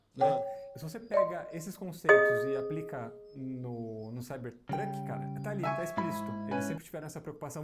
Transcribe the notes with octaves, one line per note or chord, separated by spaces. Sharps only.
C#5 G5
D5 D#5 C6
G#4 D#5 D#6
C#3 G3 G5
E5 G#5 C#6
G#2 E4 B5
C#4 B4 G#5